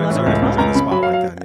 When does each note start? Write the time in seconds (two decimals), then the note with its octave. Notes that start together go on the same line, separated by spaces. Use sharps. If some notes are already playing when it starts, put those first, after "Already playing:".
Already playing: E3
0.10 A2
0.26 C#2
0.42 C#2
0.58 C#2 A#5
0.75 C#3 B5
0.91 F#3 B5
1.03 F5
1.13 F5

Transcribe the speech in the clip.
I'm sorry to put 12? you on the spot like that.